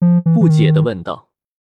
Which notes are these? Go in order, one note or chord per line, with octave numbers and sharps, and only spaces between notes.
F3
E3
E3
D#3